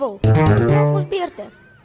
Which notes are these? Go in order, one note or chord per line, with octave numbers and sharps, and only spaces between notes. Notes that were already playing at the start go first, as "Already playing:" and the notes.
A2
D#3
G#2
A#2
D3